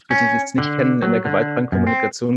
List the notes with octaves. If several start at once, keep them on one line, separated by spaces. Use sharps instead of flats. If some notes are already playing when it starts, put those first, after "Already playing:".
C#4
D3
F#3
D3
F#2
C4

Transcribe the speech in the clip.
für die, die es nicht kennen, in der gewaltfreien Kommunikation